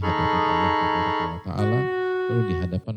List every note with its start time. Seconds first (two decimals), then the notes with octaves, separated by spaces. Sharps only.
0.03 D#4 G#4 A4 B5 C#6 F6
1.58 F#4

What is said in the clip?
hadapan Allah Taala, lalu di hadapan